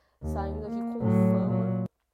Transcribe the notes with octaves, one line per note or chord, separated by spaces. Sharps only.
D#2
A#3
A2 F#3
A#2 F#3